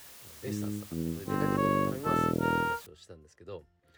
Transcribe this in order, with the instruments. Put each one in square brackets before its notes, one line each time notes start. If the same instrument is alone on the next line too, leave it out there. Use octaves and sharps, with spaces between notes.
[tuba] G#2
E2
[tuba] G1 [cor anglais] C4
[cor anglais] C#5
[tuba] E1 [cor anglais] A4
[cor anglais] A#4